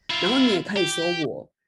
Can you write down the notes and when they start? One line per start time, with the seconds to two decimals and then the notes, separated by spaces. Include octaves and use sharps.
0.10 E4 F4
0.77 G4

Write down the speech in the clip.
然后你也可以说我，